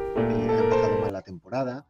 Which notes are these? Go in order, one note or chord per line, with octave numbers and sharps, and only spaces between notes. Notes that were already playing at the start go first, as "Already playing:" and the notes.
Already playing: G4 A#4
A#2 A3
A4
A#4
A4 C5